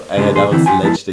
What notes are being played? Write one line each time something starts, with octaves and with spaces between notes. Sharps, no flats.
C#3 G#3 D4 G4
A#2 F3 G#4 C6
D3 E3 C4 E4
F#2 F4 G4 G5 G#5
F3 G#3 B3 E4 A5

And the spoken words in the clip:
er hat einfach das letzte